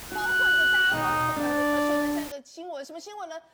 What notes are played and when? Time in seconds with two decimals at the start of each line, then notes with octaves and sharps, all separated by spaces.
0.12 F#4 F#6
0.92 D#2 B2 D#4 G5
1.36 D4 D5